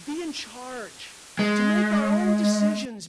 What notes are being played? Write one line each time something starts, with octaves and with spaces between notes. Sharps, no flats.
G#3